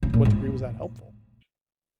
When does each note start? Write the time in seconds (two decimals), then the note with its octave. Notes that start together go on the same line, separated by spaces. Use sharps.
0.03 C#3
0.14 A#2
0.25 G#2